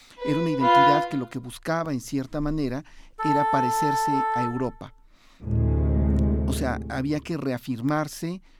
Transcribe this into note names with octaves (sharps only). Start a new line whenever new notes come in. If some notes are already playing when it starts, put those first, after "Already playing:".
B4
F4 B4
A4
D2 A2 C3 G#3